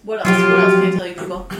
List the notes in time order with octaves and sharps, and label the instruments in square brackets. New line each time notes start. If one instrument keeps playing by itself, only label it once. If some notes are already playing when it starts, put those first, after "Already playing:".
[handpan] F3 F#3 [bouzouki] C#4 D#4 G4 [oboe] F4